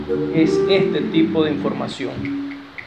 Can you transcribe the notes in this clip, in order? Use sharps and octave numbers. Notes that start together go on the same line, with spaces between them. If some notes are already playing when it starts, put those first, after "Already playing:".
Already playing: D2
A#4
D3
F3
G4
D3
F3
A3
G2
E3
A3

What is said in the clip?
es este tipo de información.